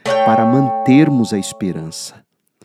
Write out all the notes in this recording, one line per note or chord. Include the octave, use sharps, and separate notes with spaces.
A3 C#5 F#5 G5